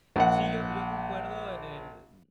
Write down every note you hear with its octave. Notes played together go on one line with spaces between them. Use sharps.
A#1 F#5